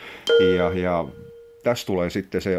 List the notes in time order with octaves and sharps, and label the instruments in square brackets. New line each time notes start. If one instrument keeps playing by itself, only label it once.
[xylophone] A#4 G7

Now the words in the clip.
Ja, ja tässä tulee sitten se